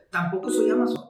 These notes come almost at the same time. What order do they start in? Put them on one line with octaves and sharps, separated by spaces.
D#4 F#4 B4 A#3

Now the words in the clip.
Tampoco soy Amazon.